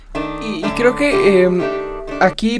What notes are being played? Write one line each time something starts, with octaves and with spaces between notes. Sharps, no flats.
D#3 A3 D4
F#2 D3 A3 D4
F#2 D3 A3 D4 G4
D#3 A3 D4 G4
D#3 A3 D4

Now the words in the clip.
Y, creo que em, aquí